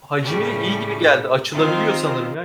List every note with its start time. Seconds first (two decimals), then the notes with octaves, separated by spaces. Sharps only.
0.22 A2 C#3 G3
1.52 D#3 C4 F4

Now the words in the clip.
hacmi iyi gibi geldi. Açılabiliyor sanırım ya.